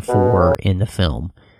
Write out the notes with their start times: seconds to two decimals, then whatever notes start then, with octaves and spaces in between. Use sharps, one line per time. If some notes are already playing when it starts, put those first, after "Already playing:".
0.09 B2
0.40 A2 C#3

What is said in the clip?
for in the film.